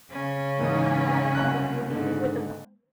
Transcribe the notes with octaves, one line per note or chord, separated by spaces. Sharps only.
C#3 C#4
E2 G#2 D#6
C2 F#2 F#6
G#2 D3